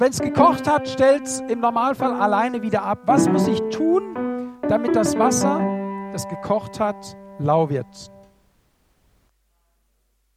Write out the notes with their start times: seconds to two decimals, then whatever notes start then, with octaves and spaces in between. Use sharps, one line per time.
0.20 D4
0.38 C4
2.00 B3
3.09 D3
3.17 E3
3.26 F#3
3.34 G3
3.44 A3
4.16 B3
4.63 D4
4.88 E4
5.06 D4
5.16 A3
5.23 B3
5.41 G3
5.59 G3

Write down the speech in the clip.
wenn es gekocht hat, stellt es im Normalfall alleine wieder ab. Was muss ich tun, damit das Wasser, das gekocht hat, lau wird?